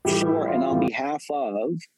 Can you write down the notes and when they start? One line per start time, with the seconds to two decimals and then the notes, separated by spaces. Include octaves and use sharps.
0.05 A2 E3 G3 G4
0.27 E4
0.48 F4
0.71 A2 E3 G3